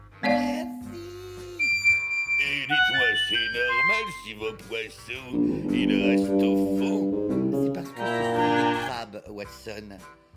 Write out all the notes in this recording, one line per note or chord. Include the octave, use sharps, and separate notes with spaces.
G#3 B3 C#5 D5 F5
D7
D7
F#5
A6
F#7
G6
C6
A#1
G#1
G1
G1
G2
G2
G2
G#2
C2
C#3
A#2 E4 G5 A#5
D4 G5 G#5 A#5